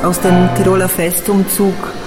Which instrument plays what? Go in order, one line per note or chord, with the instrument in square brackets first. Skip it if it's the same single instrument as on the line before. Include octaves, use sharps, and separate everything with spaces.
[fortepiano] F#2 [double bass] B2 [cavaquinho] F4 A4 F#5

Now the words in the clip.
aus dem Tiroler Festumzug